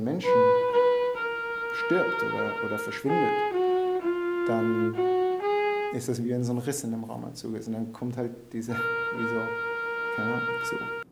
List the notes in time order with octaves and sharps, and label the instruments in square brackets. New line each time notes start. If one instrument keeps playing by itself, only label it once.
[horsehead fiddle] B4
B4
A#4
G#4
F#4
F4
F#4
G#4
A#4
A#4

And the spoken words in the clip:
Menschen stirbt oder, oder verschwindet, dann ist das wie wenn so ein Riss in dem Raumanzug ist. Und dann kommt halt diese, wie so, keine Ahnung, wieso,